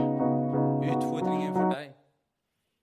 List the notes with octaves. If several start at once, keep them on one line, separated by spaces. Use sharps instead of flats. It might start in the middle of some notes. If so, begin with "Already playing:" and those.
Already playing: C#3 B3 D#4 F#4
C#3 B3 D#4 F#4
C#3 B3 D#4 F#4
C#3 B3 D#4 F#4
F#3 D#4 F#4
F#3 D#4 F#4